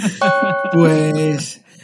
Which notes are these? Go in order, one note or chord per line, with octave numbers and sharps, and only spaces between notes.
C#5 G5 C#6 F#6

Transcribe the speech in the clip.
Pues